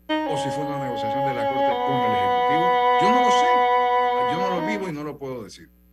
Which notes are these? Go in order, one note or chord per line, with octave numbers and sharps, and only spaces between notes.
D#4
C#4
B3
D#4